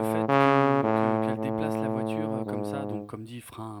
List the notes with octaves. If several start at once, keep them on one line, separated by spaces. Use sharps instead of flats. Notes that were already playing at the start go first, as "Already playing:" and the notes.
Already playing: A2
C#3
A2
A2
G#2